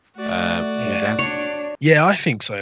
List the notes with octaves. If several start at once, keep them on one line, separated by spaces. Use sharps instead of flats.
A3 F#4 D5
D4 C#5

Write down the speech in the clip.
uh, Yeah. dad? Yeah, I think so.